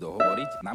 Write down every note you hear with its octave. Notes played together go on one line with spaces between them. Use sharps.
E5